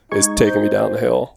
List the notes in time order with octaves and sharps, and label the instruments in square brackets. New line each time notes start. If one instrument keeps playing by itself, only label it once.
[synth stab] G#3 C#6 G#6 [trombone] D#4
[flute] C5 [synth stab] G6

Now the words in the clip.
is taking me down the hill.